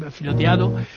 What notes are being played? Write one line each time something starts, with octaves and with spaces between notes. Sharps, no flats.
B1 A#2 D#3 F#3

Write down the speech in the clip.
Filoteado,